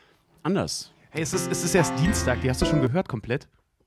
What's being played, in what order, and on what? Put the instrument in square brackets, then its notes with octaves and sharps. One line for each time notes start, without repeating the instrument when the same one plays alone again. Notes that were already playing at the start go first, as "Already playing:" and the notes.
[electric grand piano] C3 [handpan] F3
[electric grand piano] C3 [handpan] C4 [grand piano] F5 A5 C#6
[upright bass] E2 C#3 [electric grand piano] A2 F3 A#6
[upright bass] G#3 [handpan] D4 E4 C5 [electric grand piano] B4 [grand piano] E5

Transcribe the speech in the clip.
anders. hey, es ist, es ist erst Dienstag, die hast du schon gehört komplett.